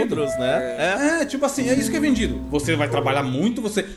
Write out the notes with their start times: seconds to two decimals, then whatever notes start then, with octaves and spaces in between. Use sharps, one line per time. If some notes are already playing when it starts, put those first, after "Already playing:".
0.18 E5
1.57 F2 C3
1.77 A3
2.16 B1
2.64 A#2
2.89 F#4 A4 A#4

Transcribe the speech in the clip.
outros, né? É. É, tipo assim, é isso que é vendido. Você vai trabalhar muito, você.